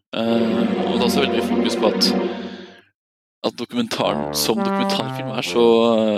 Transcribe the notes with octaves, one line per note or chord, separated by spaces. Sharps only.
F#2 F#3 G3 A#3 B3 F4
D2
G3
C3
F2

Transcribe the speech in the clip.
Uh, og det er også veldig mye fokus på at, at dokumentaren som dokumentarfilm er så,